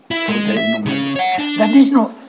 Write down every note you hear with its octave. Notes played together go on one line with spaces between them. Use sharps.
E4
G#3
E5
C#3 C#4
C#5 F#5
D4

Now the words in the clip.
tot de aici nu mă duc. Dar nici nu,